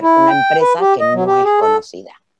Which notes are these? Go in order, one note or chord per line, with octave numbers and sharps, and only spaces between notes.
E4
G5
B4
G4
D#5
F#3
G4
G#4
A4